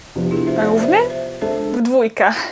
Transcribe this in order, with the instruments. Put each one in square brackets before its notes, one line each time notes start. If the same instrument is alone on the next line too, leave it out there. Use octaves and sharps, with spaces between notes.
[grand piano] C3 F3 B3 D4
[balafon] E4 G#4
C5 E5
D5 F5
C5 E5
C5 E5
[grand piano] G#3 D4 A4 [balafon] C5 E5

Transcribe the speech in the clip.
równy, w dwójkę